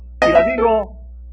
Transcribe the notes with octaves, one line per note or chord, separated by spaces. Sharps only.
D#5
E5
A4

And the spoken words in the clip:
y la digo